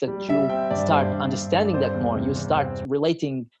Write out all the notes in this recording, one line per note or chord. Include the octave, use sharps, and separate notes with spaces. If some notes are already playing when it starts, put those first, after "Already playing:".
G3
G3 E5
C4 G5
G2 D5
G2 C5
G2
G2
G2
D5
C4 C5
E2
C3
E2
C4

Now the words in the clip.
that you start understanding that more. You start relating